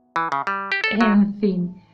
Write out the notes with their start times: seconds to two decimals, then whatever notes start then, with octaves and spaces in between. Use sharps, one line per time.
0.16 E3
0.32 C#3
0.47 G3
0.72 G4
0.84 A4
1.01 F#3